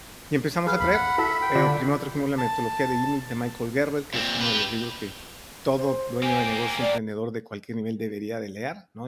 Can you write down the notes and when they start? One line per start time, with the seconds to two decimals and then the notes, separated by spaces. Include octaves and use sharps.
0.67 G#4 B4 F5
0.80 A#1 E2 B5
0.93 F#5
1.18 E4 F#4 A4 E5
1.42 G5
1.55 D3 F4 D5
2.38 A5
4.14 A#2 C4
4.40 G4 B4
5.77 C5
6.23 A#3 G4 G#5
6.81 D5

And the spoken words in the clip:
y empezamos a traer. Eh, primero trajimos la metodología de IMIC de Michael Gerber, que es uno de los libros que todo dueño de negocio, emprendedor de cualquier nivel debería de leer, ¿no?